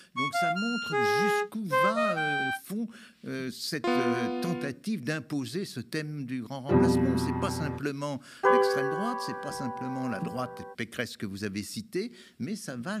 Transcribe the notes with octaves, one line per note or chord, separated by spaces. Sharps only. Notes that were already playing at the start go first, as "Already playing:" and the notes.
C#6
F5
F6
G#4
C5
D#5
G5
B3 F4
F2 B2 F3 G3
G4 B4 C#5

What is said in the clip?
Donc ça montre jusqu'où va, euh, fond, euh, cette euh, tentative d'imposer ce thème du grand remplacement. C'est pas simplement l'extrême droite, c'est pas simplement la droite Pécresse que vous avez citée, mais ça va